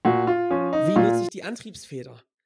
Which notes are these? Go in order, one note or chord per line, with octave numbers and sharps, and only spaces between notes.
A#2 F#4
F4
F3 C#4
D#4
A#2 F4